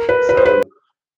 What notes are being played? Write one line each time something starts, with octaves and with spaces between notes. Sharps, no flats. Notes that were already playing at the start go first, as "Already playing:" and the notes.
Already playing: A#4
B4
B4
C5
B4